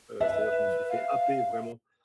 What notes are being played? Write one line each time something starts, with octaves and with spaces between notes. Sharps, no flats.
B4 E5
F5